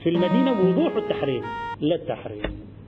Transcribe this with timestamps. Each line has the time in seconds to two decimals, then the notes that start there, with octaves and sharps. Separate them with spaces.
0.14 G3 D#4
0.31 F#3
0.63 F3
0.78 G3 G#4
1.42 A#4